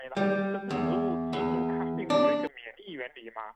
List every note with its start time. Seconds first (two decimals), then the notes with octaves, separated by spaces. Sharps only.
0.17 G3
0.70 E2
1.33 E2
2.10 D4